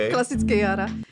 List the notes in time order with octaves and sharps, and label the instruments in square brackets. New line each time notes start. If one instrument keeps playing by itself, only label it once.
[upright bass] E2 C3 [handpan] A3